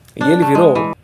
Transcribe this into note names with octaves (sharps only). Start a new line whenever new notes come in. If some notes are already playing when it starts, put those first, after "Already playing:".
D4
A3
G#3
E3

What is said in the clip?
E ele virou